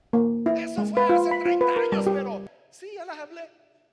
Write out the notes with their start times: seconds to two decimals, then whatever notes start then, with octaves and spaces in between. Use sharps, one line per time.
0.13 A#3
0.46 E4
0.78 G#3
0.97 B4
1.09 F4
1.31 B5
1.45 F4
1.61 B4
1.76 A#4
1.92 G3
2.07 G4